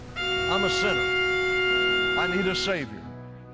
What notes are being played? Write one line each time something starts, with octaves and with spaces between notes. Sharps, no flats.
F#4 F5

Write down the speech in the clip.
I'm a sinner. I need a Savior.